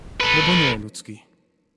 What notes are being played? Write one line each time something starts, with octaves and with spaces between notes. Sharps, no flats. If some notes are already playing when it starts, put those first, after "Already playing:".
A4 B4